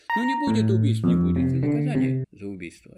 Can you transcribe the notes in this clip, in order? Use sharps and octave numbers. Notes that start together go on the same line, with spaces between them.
A#5
A2
F2
C3
D3
C3